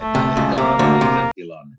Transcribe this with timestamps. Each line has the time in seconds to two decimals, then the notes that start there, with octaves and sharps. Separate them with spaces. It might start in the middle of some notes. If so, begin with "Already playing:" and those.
Already playing: A3
0.15 C3
0.37 C#2 C#3
0.58 C3 A#3
0.79 D2 D3
1.01 C3